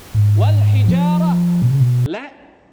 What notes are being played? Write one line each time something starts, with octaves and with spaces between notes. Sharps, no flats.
G#2
F3
B2
C#3
B2